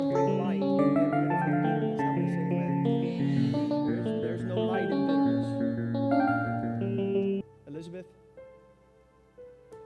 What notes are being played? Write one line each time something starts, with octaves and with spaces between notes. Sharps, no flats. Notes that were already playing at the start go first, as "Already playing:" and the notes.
Already playing: C#4
C#3 A4
G3
G3
C#4
D3 D5
D3 E5
D3 F5
F3 A5
G5
D3
F5
A3 G5
A3
C#3 A5
F3
C#3
F3
C#3
A#3
F3
C#3
A#2
D4
D4
A#2
A3
A#2
A#2
A3
G3 G5
C#4
C#4
A#2
C#4
A#2
A#2
C#4
D4 F5
G5
A#2 F5
A#2
A#2
G3
G3
G3